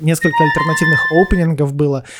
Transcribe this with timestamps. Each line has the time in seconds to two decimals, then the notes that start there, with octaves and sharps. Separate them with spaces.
0.21 A#6
0.33 A#5
0.45 A6
0.56 C6
0.68 A6